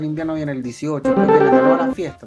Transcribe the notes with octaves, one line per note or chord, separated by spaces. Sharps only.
C4
G3
A4
G4
C4